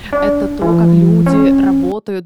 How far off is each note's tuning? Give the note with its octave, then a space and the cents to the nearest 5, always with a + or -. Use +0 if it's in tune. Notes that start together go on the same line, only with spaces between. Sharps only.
D4 -30
E3 +45
C#4 -25